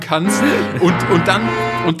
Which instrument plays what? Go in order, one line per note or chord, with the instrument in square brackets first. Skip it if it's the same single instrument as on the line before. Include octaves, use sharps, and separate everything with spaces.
[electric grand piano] G2 G#3 C4
B1 F#2 A#2
[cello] F4 A4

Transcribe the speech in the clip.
kannst. Und, und dann, und